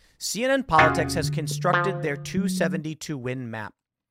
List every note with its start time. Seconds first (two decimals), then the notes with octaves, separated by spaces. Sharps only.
0.78 E1 C3 C#4 F4 F#4 G#4
1.24 D3
1.73 F3
2.37 F#3